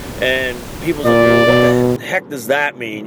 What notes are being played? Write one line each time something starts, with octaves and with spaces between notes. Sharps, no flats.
A#2 D5
B2